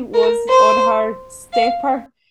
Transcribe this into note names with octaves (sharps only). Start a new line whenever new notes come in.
A#4
C5
F5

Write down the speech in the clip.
was on her stepper.